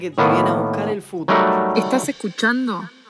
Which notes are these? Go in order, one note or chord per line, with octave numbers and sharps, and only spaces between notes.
A2 D#3 A#3 B3
F#3 G3 A3 D#4 A#4 F#5